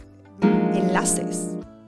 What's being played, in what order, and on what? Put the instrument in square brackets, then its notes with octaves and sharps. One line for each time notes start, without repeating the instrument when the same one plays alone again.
[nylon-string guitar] F3 F#3 G#3 A#3 D4 D#4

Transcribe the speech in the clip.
enlaces